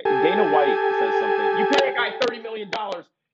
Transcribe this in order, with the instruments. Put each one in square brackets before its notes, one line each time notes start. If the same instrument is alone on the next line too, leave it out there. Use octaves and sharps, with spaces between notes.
[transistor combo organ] G4 A4 G#5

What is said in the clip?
Dana White says something. You pay a guy thirty million dollars.